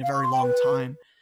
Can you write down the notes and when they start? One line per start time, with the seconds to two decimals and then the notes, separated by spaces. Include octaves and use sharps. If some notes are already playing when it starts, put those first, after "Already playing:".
0.03 F5
0.13 C#6
0.23 C6
0.33 G5
0.42 B4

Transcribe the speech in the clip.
a very long time